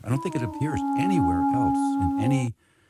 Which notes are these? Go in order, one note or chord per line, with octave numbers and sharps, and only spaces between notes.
E4
D#4
D4
C#4
C4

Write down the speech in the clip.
I don't think it appears anywhere else in any